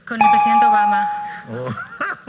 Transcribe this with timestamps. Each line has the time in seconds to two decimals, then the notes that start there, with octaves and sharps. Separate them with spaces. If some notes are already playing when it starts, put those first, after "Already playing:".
0.21 G#5 D6